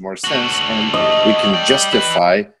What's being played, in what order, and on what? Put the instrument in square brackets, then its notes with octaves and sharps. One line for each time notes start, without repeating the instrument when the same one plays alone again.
[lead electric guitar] A3 F#4
[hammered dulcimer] D#5
[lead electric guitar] D5 G5
E4 B4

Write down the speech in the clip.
more sense, and we can justify